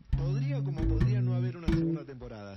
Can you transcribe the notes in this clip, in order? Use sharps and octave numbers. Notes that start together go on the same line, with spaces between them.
C#3
A1 E4
B2 B3
E3 E4